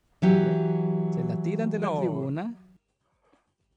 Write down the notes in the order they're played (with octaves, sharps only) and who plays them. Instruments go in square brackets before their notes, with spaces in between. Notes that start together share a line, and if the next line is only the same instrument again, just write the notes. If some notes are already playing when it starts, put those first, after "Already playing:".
[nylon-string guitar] E3 F#3 G4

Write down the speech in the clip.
A ver, se la tiran de la tribuna.